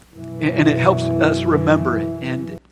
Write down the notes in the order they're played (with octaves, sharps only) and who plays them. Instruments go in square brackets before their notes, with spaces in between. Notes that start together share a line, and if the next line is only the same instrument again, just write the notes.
[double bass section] F#2 B2 E3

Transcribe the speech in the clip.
And, and it helps us remember it. And